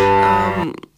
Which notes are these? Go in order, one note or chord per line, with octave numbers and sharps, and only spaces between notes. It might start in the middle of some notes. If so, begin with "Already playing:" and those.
Already playing: G2 G3 B4